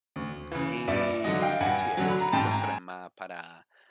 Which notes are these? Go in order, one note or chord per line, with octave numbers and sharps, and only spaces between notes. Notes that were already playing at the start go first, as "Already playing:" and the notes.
D2
C#3 E3
G2 D5 E5
D3 F#3 D#5
F5 G5
G2 F#5 G#5
D3 F#3
B5
A#5
G#2 G5 A5
G#5 A#5